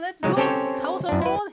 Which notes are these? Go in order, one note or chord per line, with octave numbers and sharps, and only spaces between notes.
C#3 F#3 G#3 D#4
C4 C#4 G4 A4 C5 C#5
F#2 D4
E4 B4